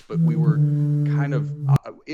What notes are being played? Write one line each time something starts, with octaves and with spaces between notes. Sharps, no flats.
E3
D#3
D3
C#3